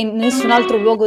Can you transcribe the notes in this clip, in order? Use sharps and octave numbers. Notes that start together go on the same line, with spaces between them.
C#5
C4
G4
E5
F#4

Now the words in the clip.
in nessun altro luogo